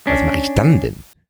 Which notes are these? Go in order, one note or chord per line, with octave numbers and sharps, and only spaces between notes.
C#4 D4